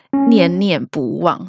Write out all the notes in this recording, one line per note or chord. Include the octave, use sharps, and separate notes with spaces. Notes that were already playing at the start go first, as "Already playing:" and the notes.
C#4